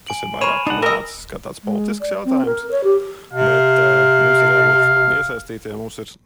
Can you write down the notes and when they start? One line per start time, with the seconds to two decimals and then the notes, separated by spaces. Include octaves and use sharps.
0.07 G#5 D7 F#7
0.41 A#4 C5 C#5 B5 D#7 E7
0.67 D4 D#4 F#5
0.82 G4 A#4 D#5 E5 E6
1.64 G#3
2.01 D5
2.25 C4
2.45 A#4
2.71 C#5
2.84 G4
3.33 C3 F5